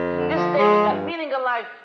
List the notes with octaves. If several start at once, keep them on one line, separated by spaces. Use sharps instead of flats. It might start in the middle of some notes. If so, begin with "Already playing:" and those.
Already playing: F2
D3
F3
F3 G#3
G2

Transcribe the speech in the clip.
This day we got meaning in life.